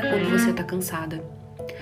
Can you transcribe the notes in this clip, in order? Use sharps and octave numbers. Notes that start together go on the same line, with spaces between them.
C#4
F#3
F3
A#3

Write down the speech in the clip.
quando você está cansada.